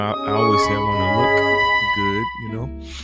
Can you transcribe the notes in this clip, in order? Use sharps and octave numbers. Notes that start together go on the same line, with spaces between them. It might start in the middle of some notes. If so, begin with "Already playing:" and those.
C#4 G#4 D#5 D#6
C#6
B5
C#4 G#4 D#5 B5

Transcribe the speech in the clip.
I, I always say I want to look good, you know,